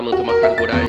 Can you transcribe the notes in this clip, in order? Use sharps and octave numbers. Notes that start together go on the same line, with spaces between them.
F#4
A#4
E5
A6
E2